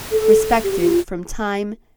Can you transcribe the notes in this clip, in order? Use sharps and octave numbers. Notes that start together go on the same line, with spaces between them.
A4
G4
F4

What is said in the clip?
respected from time